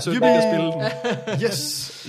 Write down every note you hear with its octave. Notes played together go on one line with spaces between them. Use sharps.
B4 E5 A5